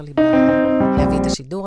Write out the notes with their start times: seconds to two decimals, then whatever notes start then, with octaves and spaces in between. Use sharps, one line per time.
0.17 D#4
0.33 C4
0.49 C4
0.65 C4
0.80 G3
0.97 A#1